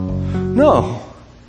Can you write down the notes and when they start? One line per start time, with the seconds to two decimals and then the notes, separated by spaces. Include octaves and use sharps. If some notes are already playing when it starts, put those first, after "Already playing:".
Already playing: F#2
0.09 F#1
0.34 F#3
0.61 F#1